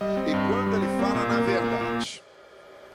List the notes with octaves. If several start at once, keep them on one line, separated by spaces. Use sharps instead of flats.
G3 D#5
C4
G2
G2
G3
C4
A#3
A#2
A#3
A#2
A#3
A#2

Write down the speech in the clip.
e quando ele fala na verdade.